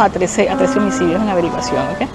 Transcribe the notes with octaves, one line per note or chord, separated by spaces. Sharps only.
C4 C#4
D#3
B3
D5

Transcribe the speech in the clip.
a 13, a 13 homicidios en averiguación.